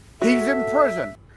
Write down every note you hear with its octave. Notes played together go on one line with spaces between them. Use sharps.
F#4 A4 E5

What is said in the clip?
He, he's in prison.